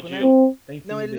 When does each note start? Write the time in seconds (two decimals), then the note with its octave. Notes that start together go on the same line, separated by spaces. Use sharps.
0.22 C4